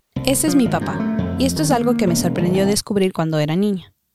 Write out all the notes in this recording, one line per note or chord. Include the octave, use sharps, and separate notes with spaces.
C2
F3
G#1
F#2
A3
F2
D#3
A#3
E1
G#1
C2